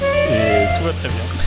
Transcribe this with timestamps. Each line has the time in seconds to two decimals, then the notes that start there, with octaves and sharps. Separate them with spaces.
0.01 C#5
0.13 D5
0.26 D#5
0.37 E5
0.50 F5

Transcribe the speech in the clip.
et tout va très bien.